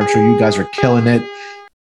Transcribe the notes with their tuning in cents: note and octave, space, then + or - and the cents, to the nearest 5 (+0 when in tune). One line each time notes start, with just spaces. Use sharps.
G#4 -25
G#4 -45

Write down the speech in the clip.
I'm sure you guys are killing it.